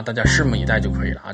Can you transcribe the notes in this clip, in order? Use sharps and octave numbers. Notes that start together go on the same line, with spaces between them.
C2 C3 F3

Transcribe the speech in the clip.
大家拭目以待就可以了啊！